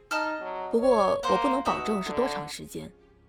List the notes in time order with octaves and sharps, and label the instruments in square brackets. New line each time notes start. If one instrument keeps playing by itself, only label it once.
[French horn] D#4 [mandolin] D#5 A5 F6
[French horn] F#3
C#5
[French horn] A#3 [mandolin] C5 F#5
[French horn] B2 [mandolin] D#4 F#4 E5
[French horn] D3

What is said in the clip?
不过我不能保证是多长时间，